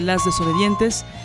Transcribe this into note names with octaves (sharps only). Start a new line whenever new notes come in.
C#6
C6